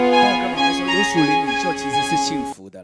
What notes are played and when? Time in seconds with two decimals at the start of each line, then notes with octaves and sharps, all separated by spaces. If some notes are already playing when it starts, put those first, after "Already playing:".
Already playing: B3 F4 G#4
0.12 G#5
0.57 C#4 G#4 G#5
0.88 A#5
1.17 G#5
1.47 C#4 G#4 G#5
1.93 G#5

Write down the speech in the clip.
帮我跟旁边说，有属灵领袖其实是幸福的。